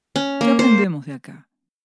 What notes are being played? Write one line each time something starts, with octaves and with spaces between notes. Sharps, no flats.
C#4
A#3
C5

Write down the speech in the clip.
¿Qué aprendemos de acá?